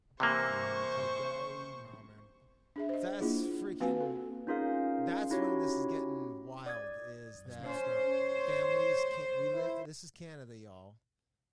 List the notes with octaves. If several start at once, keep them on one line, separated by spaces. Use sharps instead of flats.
C3 E3 A#3 C5 C#6
D4 G#4 E5
C5 D#5
A#3 D4 E4 F4 G#4
A#3 C4 F#4 B4 F5 G#5
A4
C#4 D#4 F4 G#4 A#4 F5
C#4 D#4 E4 F#4 G4 C#5
D5 D#6 G#6
C#4 C5
C#5
E4